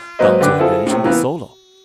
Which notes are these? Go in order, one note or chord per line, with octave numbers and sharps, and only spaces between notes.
F#3 A#3 C4 B4 C5 D#5
D3 B4 G5 D6
C4 E4 F4 G#4 A4
A2 C3
E3 A#3 B3